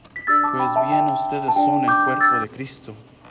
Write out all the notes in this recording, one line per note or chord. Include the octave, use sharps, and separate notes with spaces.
B6
D4 G4 D5 E6 A6
A5 D6
G5 B5
E5 A5
G5
A5
D4 G4 D5 G5
D6 G6
E6 A6